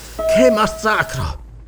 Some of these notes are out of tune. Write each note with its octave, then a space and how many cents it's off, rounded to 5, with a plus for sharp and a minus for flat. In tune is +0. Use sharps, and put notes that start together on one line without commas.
E5 -40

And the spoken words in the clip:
Che massacro!